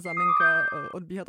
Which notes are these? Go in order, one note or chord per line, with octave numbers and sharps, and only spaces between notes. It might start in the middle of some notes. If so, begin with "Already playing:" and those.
C7
D#6
D6
G6